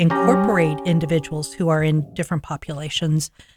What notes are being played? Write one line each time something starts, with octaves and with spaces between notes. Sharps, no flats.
C#4 G4 A#5